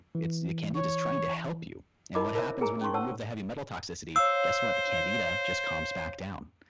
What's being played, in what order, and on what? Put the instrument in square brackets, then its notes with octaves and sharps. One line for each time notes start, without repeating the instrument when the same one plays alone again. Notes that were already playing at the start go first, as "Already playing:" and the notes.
[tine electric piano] E3
[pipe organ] C#5
[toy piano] D#4 E4 A#4 D#5 B5 D6
A#4 C5 C#5 E5
G#4 A#4 G#5 A#5
C#4 D#4 C6 C#6
C5 C#5 F#5 A5 E6
[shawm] C5 [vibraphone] C#5 F5 [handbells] E6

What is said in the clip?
It's the candida is trying to help you. And what happens when you remove the heavy metal toxicity? Guess what? The candida just calms back down